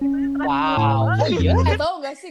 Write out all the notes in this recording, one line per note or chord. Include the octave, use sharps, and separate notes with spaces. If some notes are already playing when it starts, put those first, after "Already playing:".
C#4
A2
F2